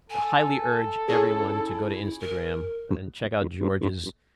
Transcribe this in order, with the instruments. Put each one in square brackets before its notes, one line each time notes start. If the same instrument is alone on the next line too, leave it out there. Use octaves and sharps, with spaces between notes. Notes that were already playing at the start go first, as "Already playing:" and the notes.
[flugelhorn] A4 [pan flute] G#5
[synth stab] C#4 G#4 [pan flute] E4
[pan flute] A#4